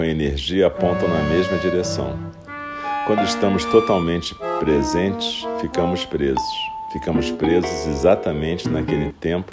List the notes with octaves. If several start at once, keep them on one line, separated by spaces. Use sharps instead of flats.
G#2 F#3 C#5 D5
G2 E3
D4
G#5
A#3 F5
D6
F3 G#4 E5
D#4
A#3
A#3 E4
C4
A5
B3 F4 G#4 D5
C#4 D#4 G4 A#4 F#5 G#5
F#4 G#4 A#4 C5 E5 F#5
D#2 B2 D#3
D#3 D4 G4 G#4 C5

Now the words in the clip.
a energia apontam na mesma direção. Quando estamos totalmente presentes, ficamos presos. Ficamos presos exatamente naquele tempo